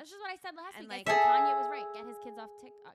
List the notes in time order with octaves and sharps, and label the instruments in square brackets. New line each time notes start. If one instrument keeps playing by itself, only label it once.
[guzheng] G#4 A4 E5